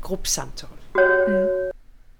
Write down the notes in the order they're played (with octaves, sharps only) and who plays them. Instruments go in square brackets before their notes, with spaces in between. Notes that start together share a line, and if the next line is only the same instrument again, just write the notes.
[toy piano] F#4 C#5